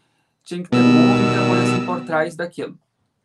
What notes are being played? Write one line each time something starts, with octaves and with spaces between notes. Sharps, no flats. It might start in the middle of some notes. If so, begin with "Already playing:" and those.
B2 D#3 G3 A#3 B3 E6